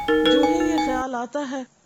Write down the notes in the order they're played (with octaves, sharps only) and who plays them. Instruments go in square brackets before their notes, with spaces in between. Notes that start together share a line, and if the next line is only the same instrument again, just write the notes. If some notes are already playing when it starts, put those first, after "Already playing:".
Already playing: [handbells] G#5
[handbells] D#4 [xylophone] A#4
[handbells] D#4 [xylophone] B4
[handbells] G#5
D#4
G#5